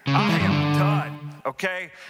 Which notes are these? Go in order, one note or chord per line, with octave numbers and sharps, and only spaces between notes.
C#3
G#3
E3
G2
D3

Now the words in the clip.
I am done, okay?